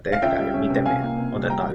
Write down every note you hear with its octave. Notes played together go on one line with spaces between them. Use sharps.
F5
C#2 E5 G5
G3
C#4
C3
C3 F5 G#5
A#3
C3
G3
G5 A#5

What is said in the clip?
tehdään ja miten me otetaan